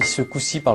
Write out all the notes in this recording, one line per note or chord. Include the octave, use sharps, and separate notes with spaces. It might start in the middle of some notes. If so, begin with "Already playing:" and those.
C7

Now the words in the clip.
ce coup-ci par